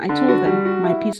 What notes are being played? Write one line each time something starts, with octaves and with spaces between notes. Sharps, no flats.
D3
F#4
G3
F#4
E4